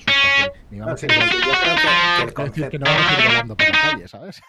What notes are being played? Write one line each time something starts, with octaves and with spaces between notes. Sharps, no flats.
C#4
D#4
F4
F#4
F4
F#4
F4
D#4
F3
D#3
F3
F#3
A3
A#3
D#4
D#4